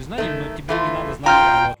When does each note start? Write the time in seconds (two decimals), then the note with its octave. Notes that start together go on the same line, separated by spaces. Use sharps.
0.18 D#3 A3
0.69 E3 A3 F4
1.26 C#4 F4 G5 A#5 F6 G6